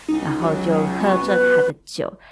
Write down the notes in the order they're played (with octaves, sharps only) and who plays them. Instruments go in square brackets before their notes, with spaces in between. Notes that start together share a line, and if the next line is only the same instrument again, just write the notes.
[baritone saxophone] C#2 [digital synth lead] D#4
[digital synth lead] F#3
[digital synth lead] B3 [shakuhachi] F#4
[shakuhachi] B4